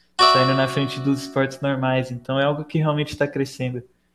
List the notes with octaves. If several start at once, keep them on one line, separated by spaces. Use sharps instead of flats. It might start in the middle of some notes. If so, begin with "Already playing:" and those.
F#4 D5 E5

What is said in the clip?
saindo na frente dos esportes normais. Então é algo que realmente está crescendo.